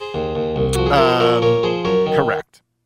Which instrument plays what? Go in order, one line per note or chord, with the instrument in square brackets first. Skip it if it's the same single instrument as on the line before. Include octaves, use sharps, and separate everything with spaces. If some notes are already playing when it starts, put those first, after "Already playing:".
Already playing: [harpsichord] G#4 C5
D#2
D#2
C2
F3 F#4
G#4
F3 A#4
C5
F3 A#4 C#5
A#2 A#4 C#5
F3 G#4 C5
F#2 A#4 C#5
D#3